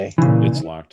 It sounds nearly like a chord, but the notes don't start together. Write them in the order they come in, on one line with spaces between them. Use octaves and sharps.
E3 C#3 A#2